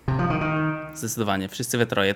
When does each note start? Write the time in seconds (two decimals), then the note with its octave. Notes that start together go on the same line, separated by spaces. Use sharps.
0.08 C3
0.19 F3
0.30 D#3
0.41 D#3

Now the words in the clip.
Zdecydowanie, wszyscy we troje.